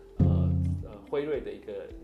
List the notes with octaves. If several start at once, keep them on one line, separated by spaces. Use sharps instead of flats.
F2 C#3 F3